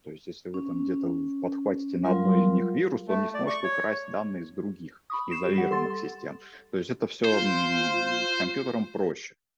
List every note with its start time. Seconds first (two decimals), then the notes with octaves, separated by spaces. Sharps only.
0.54 C#4
2.04 F#3 G3 F4 A#4 F5 C6
3.08 A3
3.34 D5
3.47 C#6
3.64 C#5
5.10 B5 C#6 D#6
5.32 C7 E7
5.45 G3 G4
5.58 F#5
5.71 A4 C6 A6
5.90 C6
7.25 F4 C5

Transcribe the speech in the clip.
То есть, если вы там где-то подхватите на одной из них вирус, он не сможет украсть данные из других изолированных систем. То есть, это все с компьютером проще.